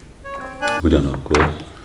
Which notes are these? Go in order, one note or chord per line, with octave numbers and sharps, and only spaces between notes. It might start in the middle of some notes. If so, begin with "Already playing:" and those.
C#5
C4
A#2 D4 G#5 F#6